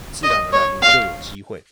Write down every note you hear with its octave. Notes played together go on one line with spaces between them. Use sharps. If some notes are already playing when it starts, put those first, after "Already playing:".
D#5
C#5
F5